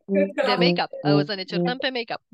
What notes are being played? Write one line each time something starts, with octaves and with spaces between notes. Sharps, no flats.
G3
F3
D3
F3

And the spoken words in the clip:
cred că De la make-up. O să ne certăm pe make-up.